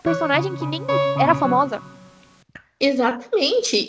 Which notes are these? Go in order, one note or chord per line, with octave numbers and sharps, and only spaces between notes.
E3 C#5
C#3
C#3
C#3 C#5
C#3
B2
C#3
F#3